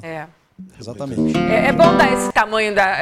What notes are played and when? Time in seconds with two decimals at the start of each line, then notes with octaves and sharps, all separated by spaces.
1.17 D#2
1.34 D1 F3
1.84 G3 B3